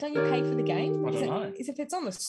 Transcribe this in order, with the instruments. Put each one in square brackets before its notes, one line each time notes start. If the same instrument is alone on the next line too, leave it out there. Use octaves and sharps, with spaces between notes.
[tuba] D#3 [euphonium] G4 [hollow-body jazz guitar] A#4 C#5 D5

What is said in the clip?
Don't you pay for the game? I Is don't it- know. Is if it's on the.